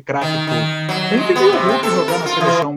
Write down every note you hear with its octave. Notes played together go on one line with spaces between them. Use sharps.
D#3
D#3
F#3
G#3
B3
C3
C4
A4
A#4
F4
E3